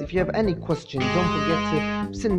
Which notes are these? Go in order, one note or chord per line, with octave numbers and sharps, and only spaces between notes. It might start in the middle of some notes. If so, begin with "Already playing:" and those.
G#3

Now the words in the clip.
if you have any question, don't forget to send